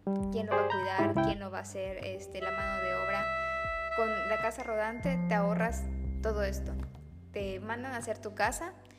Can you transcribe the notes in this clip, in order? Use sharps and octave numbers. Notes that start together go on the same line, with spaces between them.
G3
G4 G#4 C5 D5
A#5 B5 G6
G#2 G#3 E4 G4
C#2 E4 G5
E5
E5
F3
C2